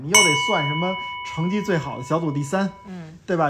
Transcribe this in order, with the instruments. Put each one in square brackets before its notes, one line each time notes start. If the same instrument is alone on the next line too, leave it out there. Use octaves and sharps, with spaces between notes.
[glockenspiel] B5 C#7 F#7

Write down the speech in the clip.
你又得算什么成绩最好的小组第三，嗯，对吧？